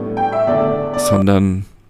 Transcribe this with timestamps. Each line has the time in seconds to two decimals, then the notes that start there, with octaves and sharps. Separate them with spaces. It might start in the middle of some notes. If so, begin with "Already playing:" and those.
Already playing: A2 G3 B3 D4
0.17 G5
0.32 E5
0.47 E2 D3 A3 D4 D5
0.94 D5